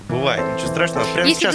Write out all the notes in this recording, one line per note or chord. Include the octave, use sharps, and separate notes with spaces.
E3
C4 A4 C5
E3
C4 A4 C5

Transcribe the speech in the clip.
Бывает, ничего страшного. Прямо Если сейчас...